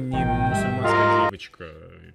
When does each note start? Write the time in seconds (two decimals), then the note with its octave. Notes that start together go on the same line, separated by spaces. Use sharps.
0.13 A1 D#3 F3 G5
0.51 G#2 G3 E5
0.84 F4 A#4 D#5 A#5